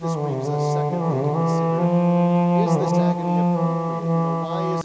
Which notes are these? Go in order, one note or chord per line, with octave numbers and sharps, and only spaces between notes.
E3
D3
C3
D3
F3
E3
C3
D3
E3
F3
E3
D3
E3
F3
F3
E3
E3
E3